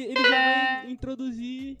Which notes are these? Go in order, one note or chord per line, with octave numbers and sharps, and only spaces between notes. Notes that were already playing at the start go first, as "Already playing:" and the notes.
C5
B4
C4